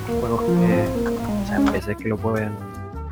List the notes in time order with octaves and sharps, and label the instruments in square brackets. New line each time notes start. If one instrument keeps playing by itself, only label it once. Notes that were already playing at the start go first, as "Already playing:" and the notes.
[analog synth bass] A#3
A#3
A#3
[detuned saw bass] F3
[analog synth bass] A#3
C4
A#3
A#3
G#3
G3
G#3
[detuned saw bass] C#4